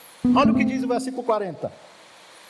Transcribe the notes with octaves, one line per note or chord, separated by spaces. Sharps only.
B3
C4
A3
C4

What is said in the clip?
Olha o que diz o versículo 40.